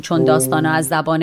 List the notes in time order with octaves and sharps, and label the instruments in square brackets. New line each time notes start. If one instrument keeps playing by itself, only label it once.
[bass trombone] C3